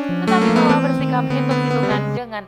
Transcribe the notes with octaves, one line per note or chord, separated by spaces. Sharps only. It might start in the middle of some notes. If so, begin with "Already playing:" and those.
Already playing: C#4 D4
F3
F#3 A3
A#3
F3
B3
E3 C4
D#3
D3 B3
B3
B3
G3
C#3 G#3